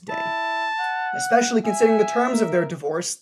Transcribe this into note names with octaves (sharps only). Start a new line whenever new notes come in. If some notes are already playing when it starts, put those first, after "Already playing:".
E4 A5
F#5
E5 G#5
A#4